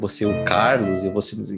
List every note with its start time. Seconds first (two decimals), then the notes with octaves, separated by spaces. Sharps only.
0.24 F2 C3 E3 A3 D#5
0.53 D#5
0.81 E5